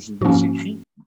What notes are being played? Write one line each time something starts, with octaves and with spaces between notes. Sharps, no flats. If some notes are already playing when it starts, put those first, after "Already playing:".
G#2 F3 A#3 C#4 F#4